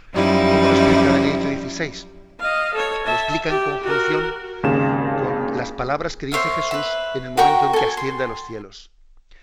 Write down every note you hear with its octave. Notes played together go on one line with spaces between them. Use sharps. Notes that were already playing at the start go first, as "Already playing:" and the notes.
F#2 F3 G3 D#4 E4
D#5 F5
A4 C#5
E5 A5
G4
F#4 A#4
G#1 D#2 C#3 F5 E7
C5 C#5 E5 F5
B4 E5
F#4 A#4 G5 C#6
A4 G#5
C6